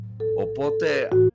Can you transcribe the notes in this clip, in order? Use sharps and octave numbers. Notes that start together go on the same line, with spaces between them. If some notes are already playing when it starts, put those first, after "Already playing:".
Already playing: A2 F#3
A4
A4
A2 E3 F#4